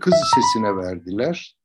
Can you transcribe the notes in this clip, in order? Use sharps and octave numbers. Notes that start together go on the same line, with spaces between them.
E5
E6
A#5
B5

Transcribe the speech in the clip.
kız lisesine verdiler